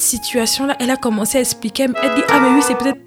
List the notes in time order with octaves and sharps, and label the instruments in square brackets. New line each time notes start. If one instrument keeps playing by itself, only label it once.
[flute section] G#5
[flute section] G#4 B4 [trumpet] E5
[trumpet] B3 [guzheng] A#4 [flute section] B4 A5 D6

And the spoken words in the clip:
situation-là. Elle a commencé à expliquer. Elle dit, ah, mais oui, c'est peut-être